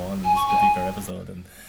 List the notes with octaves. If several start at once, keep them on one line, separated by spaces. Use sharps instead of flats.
G#5
C#6
G#5